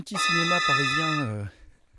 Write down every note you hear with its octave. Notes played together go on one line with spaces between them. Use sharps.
D#6 E6 A6 B6